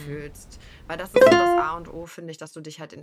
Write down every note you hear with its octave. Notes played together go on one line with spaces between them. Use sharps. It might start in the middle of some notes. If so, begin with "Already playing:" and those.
B4
C5
E5
F4